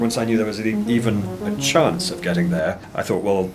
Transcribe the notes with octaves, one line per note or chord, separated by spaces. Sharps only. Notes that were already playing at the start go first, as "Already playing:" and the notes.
Already playing: A#3
G#3
A#3
B2
G#2
F#3
G#3
C#3
D#3
F3
F#3
F3